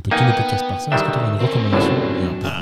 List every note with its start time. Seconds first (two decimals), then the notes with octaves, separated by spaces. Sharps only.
0.11 A#3 B3 D#4 G5 G#5
0.92 D2 D#3 G3 D4 E5
1.40 C4 C#4 A#4
1.73 G1 C2 F#2 A2 F#3 D4